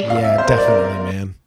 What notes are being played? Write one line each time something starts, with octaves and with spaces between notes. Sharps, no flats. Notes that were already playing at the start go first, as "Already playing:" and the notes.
Already playing: D5
F5
E5
C5
A#4
D5
A#4